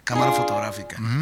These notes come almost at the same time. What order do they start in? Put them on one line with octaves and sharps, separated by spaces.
D#4 G#4 D4 F4